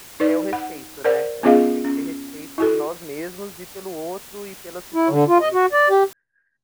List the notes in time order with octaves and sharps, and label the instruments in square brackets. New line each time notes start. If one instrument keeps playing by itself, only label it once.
[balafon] D#4 B4 D5
F#5
A#4 C5 D5 F#5
B3 C#4 F4 G#4 D#5 F5
C#4
E4 F#4 A4
[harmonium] E4
D3
F4
D#5
F#4
D5
G4